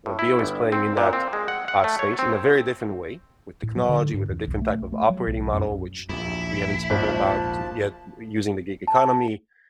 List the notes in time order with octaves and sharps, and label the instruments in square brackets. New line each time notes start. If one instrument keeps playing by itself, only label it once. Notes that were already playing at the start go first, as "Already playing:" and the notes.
[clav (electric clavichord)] A2
E4
G1
C4
A#2
C4
G#3
F#5
F#5
A3
C#5
C4
[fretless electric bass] A2
F#3
D3
G#2
E2
B1
A3
A3
F#3
B1
F#2
[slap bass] A#1 D#2 [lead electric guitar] E4
[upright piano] G#1 [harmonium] F3 A5
[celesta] A5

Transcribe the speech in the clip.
Uh, Veho is playing in that uh, space in a very different way with technology, with a different type of operating model, which we haven't spoken about yet using the gig economy